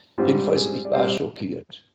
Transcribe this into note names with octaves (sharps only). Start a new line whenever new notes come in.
G#2 G3 C4 F4
G#4
D5
G3 C4 C5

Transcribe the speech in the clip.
Jedenfalls, ich war schockiert.